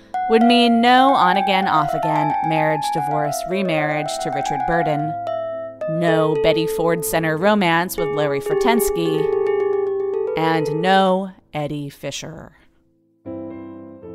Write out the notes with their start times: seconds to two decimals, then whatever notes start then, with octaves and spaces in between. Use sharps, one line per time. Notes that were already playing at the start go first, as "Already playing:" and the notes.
0.14 F#5
0.41 F5
0.98 F#5
1.09 G5
1.22 G#5
1.35 G5
1.63 F#5
1.76 F5
1.89 E5
2.03 A5
2.16 G#5
2.30 G5
2.44 G#5
2.56 A5
2.70 G#5
2.84 G#5
2.98 F#5
3.11 F5
3.25 E5
3.51 C#5
3.65 D#5
3.78 F#5
3.91 G5
4.06 E5
4.19 F#5
4.33 G5
4.46 G#5
4.60 F#5
4.72 F5
4.99 F5
5.27 E5
5.81 D#5
6.08 A4
6.35 A4
7.98 G#4
8.46 G#4
8.51 G4
8.78 G#4
9.06 G4
9.14 A4
9.18 G#4
9.33 G4
9.47 G#4
9.60 G4
9.73 G4
9.87 G4
10.00 G#4
10.14 A4
10.27 B4
10.41 A#4
10.54 A4
10.67 G#4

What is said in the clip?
would mean no on again, off again marriage, divorce, remarriage to Richard Burton, no Betty Ford Center romance with Larry Fortensky, and no Eddie Fisher.